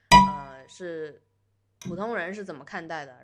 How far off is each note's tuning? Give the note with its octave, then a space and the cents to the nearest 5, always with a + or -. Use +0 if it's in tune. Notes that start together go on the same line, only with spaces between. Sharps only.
B5 -15